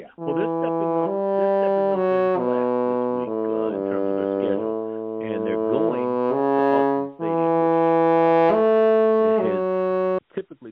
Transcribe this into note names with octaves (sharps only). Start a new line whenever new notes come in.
E3
G3
F#3
B2
A2
G2
A2
B2
C#3
E3
A3
F#3